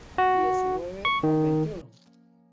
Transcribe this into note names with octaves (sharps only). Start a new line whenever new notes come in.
F#4
C#6
D#3